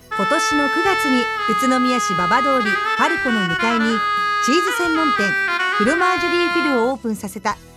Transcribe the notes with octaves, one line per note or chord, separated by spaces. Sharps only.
A4
G#4
G#4
G4
G#4
A4
A4
G4
F#4
F#4
F4
E4
D4
G#4
B4
A#4
G#4
G4
F4
F#4
G#4
G4
F4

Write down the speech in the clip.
今年の9月に宇都宮市馬場通りパルコの向かいに チーズ専門店フロマージュリーフィルをオープンさせた